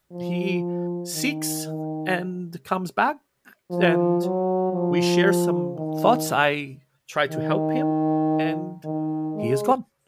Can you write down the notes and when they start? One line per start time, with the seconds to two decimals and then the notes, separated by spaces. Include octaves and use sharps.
0.12 F3
1.14 D#3
1.65 D#3
3.71 F3
4.23 F#3
4.73 F3
5.76 D#3
7.30 D#3
8.84 D#3
9.36 G#3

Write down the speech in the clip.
He seeks and comes back and we share some thoughts. I try to help him and he is gone.